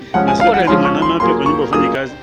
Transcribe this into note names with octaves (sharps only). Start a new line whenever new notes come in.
F3 G#3 C#4 F#5
G#5
F5
F#5
F3 G#3 C#4 C6
C#6
C6
F#3 A#3 F4 G#4 C6
C#6
F#3 A#3 F4 G#4 D#6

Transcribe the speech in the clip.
Na sio ni mwanamume pia kwa nyumba wafanye kazi.